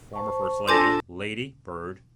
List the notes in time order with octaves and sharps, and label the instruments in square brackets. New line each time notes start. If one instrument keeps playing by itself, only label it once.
[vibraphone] C5 A5 C#6
[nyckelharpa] D4 A4 [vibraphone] F4 [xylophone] G#5 D6 G6 [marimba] C6 A#6